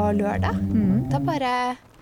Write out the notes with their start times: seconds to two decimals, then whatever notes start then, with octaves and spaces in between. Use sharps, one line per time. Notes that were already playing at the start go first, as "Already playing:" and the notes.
Already playing: F#2
0.38 F#2
0.49 G2
0.69 G2
0.83 B2
0.89 C3
1.10 C#3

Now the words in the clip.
lørdag, Mm. da bare